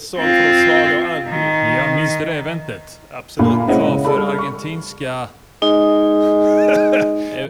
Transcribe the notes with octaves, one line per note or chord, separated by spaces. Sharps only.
C4 F4
D#3
A#2 D3 A3 A#3 F5 B5
G#3 C4 C#4 E4 D#5 F#5
C#3
G#4 A4 D5 B5
G3 A4 F6
C#6
G#3 D#4